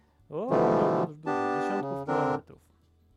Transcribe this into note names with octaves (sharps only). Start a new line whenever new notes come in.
B2 D3 E3 F3 G3 A3
B3 D4 G4 A5
C#3
D3 C4 D4 A#4